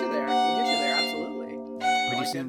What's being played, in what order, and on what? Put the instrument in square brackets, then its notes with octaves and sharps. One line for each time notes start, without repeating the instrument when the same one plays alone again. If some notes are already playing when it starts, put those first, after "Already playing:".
Already playing: [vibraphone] A#3 D4 G4 C5 E5
[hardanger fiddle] F#5
F5
F#5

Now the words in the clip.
you there. We'll get you there, absolutely. Pretty like soon